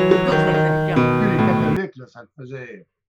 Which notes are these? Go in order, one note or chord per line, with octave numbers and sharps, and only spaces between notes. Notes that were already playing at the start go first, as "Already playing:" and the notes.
Already playing: E3 F#3
F#3
D#3
D#3
B2
A2